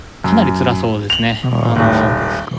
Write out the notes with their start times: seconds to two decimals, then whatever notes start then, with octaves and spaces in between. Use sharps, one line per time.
0.24 F#2
1.10 F7 F#7
1.76 D#1 G#1